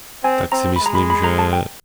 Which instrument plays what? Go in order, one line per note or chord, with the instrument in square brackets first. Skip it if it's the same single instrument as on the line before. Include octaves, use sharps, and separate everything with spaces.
[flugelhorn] C4 [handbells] G#5
[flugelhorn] C4 [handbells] A#5
[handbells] B5
[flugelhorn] G#3 [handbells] A#5
[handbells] B5
B5
A#5
A5
G5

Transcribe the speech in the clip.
tak si myslím, že